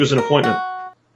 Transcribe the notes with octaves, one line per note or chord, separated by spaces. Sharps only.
A#4
F#4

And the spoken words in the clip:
was an appointment.